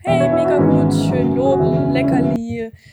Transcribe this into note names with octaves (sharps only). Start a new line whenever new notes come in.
E1 E2 B2 E5
C#5
E4
F#4
G#1 G#2 E3 G#3 B3 C#4
F#2 C#3 F#3
G#4
F#4
F#1 E2 C#3 G#3 B3 E4
C#4
E4
C#4
G#1 F#3 B3 E4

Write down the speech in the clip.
Hey, mega gut, schön loben, Leckerli.